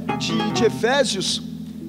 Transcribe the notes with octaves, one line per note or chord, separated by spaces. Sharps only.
C3 G#4
E3
G#4
C3
F#4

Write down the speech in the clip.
de, de Efésios